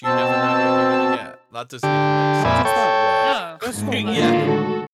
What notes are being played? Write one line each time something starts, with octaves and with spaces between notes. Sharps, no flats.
B2 C4 A5 E6
D3 G4
F2 A#2 D5 E5 G#5 B5
A4 C#5 G5
G#2 A3
A2 D3 D#3 G#3 A#3 F4
F#4 A4